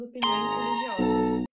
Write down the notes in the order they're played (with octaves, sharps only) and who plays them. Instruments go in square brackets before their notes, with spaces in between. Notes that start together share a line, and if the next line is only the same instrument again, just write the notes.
[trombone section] G#1 G#4 [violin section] A#5 [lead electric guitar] C6
[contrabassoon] B1 [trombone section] A4